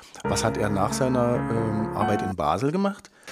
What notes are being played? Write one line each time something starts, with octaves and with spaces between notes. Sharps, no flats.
C#2 A#4
C#3
C#3
A3
A3
C#3
F3
F3
A3 F#5